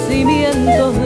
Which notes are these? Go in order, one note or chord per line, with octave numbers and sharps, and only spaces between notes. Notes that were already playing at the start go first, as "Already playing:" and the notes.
A#5
F5
D#5